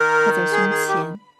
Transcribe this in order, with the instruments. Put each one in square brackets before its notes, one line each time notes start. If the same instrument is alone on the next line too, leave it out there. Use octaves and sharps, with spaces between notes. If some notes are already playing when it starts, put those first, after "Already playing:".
Already playing: [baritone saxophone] D#3 [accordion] A#4
[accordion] G#4
G#4
G4